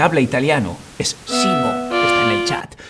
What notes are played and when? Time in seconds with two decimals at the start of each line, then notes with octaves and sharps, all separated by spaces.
1.29 B3 E5
1.91 F4 D5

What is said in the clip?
habla italiano. Es Simo, está en el chat.